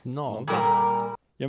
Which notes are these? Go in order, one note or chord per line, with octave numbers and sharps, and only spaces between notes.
A#2 G3 A#4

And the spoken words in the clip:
Snava? någonting. Ja,